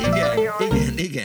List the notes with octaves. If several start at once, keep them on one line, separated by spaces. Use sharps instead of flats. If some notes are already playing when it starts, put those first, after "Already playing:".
A#1 A#2 F3 D5
E5
D5
A4
A4
C2 C3 G3 A#3 A#4